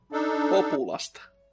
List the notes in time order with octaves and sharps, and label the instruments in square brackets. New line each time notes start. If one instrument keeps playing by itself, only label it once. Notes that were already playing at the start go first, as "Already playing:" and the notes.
[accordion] D4 D#4 A4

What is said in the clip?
Populasta.